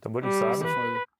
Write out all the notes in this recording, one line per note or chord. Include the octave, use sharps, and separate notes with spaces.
G3
B4